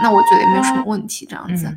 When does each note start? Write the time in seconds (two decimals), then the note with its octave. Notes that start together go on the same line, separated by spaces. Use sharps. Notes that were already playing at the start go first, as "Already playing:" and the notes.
Already playing: A#5
0.52 C4